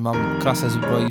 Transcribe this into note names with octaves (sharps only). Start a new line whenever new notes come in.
F1 F2 D#3 A#4
C#2 C#3 F3 G#3 C#5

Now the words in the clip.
mam klasę zbroi